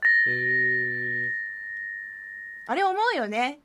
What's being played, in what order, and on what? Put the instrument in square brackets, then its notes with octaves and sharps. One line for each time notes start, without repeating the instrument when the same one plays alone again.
[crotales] A6 A#6